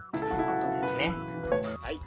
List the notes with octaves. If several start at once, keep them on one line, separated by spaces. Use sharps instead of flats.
C#2 E4
A4
C#3 F#3 F#4
E4
C#2 F#4
C#3 F#3
F#2 B4
E3
F#2
E3
B4
A2 C#5